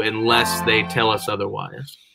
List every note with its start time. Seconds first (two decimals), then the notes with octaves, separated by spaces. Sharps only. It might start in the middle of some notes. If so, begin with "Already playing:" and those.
Already playing: G5
0.27 F2 F3 A3 A5
0.72 G5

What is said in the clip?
unless they tell us otherwise.